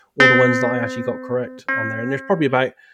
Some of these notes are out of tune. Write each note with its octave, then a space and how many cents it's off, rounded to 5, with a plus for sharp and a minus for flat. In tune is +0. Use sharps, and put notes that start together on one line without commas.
C4 -35
C4 +40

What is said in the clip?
all the ones that I actually got correct on there. And there's probably about